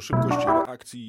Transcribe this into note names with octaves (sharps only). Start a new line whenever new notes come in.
B2 F#3 A3 E4
D4 F#4
E4 G4